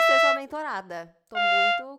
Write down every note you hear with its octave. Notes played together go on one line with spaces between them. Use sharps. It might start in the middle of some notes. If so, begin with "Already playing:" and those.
Already playing: E5
F5